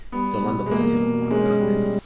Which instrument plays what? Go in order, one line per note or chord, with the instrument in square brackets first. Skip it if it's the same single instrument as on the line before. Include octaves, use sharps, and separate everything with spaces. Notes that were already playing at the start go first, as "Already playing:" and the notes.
[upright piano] G3 [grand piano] B3
[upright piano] B2
[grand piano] G#3
[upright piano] E2 [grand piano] A#3
[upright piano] B2
[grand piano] G#3 [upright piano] C#4
[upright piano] G3